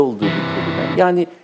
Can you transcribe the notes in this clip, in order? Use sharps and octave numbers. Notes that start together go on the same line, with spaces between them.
C3 E3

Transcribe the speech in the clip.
olduğu bir kelime. Yani